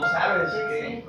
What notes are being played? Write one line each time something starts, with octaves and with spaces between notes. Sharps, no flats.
F5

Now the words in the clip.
No sabes Sí, qué, sí.